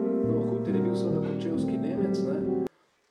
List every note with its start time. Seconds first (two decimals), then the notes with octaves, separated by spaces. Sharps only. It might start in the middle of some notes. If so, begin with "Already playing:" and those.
Already playing: G3 A3 A#3 C4
0.24 A#2
0.67 G3 C4 F#4 A#4
1.11 D#3
1.54 A3 C4
1.97 F#3 G3
2.41 C4 F#4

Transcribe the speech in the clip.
no, Huter je bil seveda kočevski Nemec, ne,